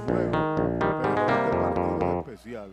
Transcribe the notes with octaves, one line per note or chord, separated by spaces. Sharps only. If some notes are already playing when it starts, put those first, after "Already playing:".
Already playing: G#3
A#1
D#3
A#1
D#3 G3
G#2 G3
G#3
C3 G3 A#3
F2
F2
F2